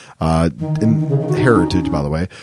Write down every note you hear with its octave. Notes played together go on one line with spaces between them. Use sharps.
D#3
D#3
D#3
C#3
D#3
F#4
D#4
C#4
D#4
C#4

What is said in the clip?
uh, in Heritage, by the way.